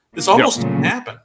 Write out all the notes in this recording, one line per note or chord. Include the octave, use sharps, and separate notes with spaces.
A#3
A#2 C#3 F3 F#3 A3 A#3